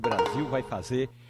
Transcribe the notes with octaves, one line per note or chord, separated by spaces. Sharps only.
A#4
G#4
A#4
G#3